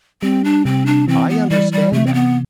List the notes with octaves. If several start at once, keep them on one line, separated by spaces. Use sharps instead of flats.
G3 C4
D4
C3 C4
D4
E3 C4
B3
E3 G3
G3
C3 A3
C4
B3